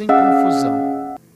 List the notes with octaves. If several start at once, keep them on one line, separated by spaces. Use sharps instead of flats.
C#4 G#4 D#5 F5 F#5 E6